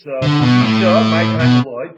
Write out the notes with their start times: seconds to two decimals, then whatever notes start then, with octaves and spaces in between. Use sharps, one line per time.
0.22 D3
0.41 B2
0.61 A2
1.39 B2